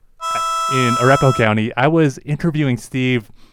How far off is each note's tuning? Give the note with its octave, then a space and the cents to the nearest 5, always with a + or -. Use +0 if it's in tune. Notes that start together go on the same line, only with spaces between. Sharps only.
E5 +0 B5 +25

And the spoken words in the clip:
uh, in Arapahoe County. I was interviewing Steve